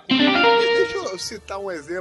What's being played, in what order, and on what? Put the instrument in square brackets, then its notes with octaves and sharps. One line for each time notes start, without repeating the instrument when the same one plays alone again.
[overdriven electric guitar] C4
D4
G4
F5
A#4